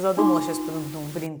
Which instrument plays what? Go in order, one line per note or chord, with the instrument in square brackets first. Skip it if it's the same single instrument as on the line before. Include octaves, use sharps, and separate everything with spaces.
[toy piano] D4 D#4 F4 C6 D6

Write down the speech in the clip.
задумалась, сейчас думаю, блин,